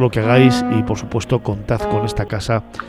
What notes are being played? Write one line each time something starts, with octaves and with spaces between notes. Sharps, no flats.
B3
G#3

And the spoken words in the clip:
lo que hagáis y por supuesto contad con esta casa